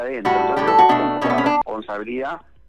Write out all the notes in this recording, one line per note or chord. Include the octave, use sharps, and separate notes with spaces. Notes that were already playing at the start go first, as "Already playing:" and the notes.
A2 G3 F#4
A2 G3 G4
A4
F#4
B2 A3 D4
B2 A3 B3 C#4
C#4
D4